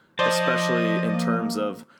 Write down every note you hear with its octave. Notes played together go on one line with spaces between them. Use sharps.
F3 C5 D5 D#5 A5
A#3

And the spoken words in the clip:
especially in terms of